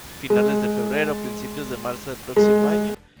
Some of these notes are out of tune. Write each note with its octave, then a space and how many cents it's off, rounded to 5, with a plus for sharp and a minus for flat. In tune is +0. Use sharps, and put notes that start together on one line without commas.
G#3 +15
G#3 +15